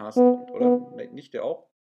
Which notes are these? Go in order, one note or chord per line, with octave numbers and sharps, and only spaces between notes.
B3
B3